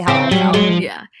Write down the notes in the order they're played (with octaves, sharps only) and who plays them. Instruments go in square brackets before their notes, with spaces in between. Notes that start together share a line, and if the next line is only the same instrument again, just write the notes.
[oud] C#3 [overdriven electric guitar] C4
[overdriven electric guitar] F#3 [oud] G3
[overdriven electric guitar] F#3 [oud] G#3
[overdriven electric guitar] F3